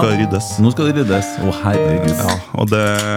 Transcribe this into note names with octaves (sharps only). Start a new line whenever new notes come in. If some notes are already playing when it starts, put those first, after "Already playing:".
Already playing: D#3
G5
G#2
G#2
D4
D4 F5
D4
D#3 D#5
A#3